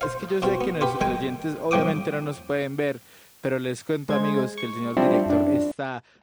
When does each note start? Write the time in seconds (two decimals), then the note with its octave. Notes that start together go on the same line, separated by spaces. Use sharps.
0.01 C5 F5
0.42 B2 C4 F4 F#4
0.61 B3
0.81 F4 G4 B4
1.01 D#3 G#3 G5 G#5
1.71 C2 G#2 F3 G5 D6 D#6
4.09 G#3 C5 G#6
4.58 C#6
4.97 F3 G3 C4 D4 E4
5.26 F#2 D4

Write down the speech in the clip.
Es que yo sé que nuestros oyentes obviamente no nos pueden ver, pero les cuento, amigos, que el señor director está